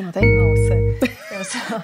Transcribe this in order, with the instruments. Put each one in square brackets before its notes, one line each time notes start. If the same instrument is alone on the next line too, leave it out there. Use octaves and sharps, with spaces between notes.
[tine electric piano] A1 G#2 A#4 C#7